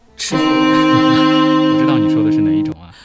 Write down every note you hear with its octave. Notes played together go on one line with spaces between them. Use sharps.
D#3 C4